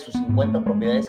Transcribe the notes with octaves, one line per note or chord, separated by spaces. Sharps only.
B3
G#2
A3
G#3
A3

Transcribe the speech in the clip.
sus 50 propiedades